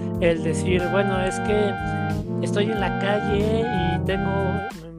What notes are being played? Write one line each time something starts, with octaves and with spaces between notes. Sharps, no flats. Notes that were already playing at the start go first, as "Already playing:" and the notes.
Already playing: G#2 F3 A3
F#2 D#3 G3 A#3
B2 G#3 F5 G5
A2 F#3 A#3
G2 D#3 G#3
A#2 F3 A3
B2 F#3 A#3 F5 G5
F2 D3 G3 A#3
F2 C3 D#3 F#3 F#5 G#5
F2 C3 E3 G3 F5 G5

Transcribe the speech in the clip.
el decir, bueno, es que estoy en la calle y tengo,